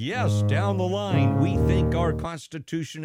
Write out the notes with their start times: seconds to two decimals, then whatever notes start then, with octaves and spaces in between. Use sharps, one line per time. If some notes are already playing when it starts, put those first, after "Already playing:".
0.13 G#2
1.08 G#2 C#3
1.51 D#2 A#2